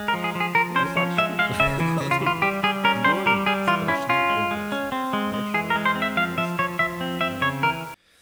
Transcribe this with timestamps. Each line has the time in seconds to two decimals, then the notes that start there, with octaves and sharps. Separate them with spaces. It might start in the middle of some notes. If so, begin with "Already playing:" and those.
Already playing: G#3
0.08 A#4
0.14 F3
0.24 G#4
0.35 F3
0.40 G#4
0.55 F3 A#4
0.76 C#4 C5
0.96 F3 C#5
1.17 G#3 E5
1.39 G#3 F5
1.60 C#3 E5
1.80 E3
2.00 C#3
2.11 F4
2.22 E3 F4
2.42 G3 G4
2.63 G3 G#4
2.84 C#4 A#4
3.04 G3 C5
3.26 G3 A#4
3.46 G3 G#4
3.67 E3 F4
3.88 C#4 E4
4.09 C#4 F4
4.30 G#3
4.51 G#3
4.72 C#4
4.92 C4
5.13 G#3
5.34 G#3
5.54 E3 G#4
5.70 A#4
5.76 G#3
5.86 C5
5.96 C4
6.02 E5
6.17 F3 F5
6.38 F3 E5
6.59 F3 C#5
6.79 F3 E5
7.01 C4
7.21 C4 E5
7.41 C#3 C#5
7.63 E3 A#4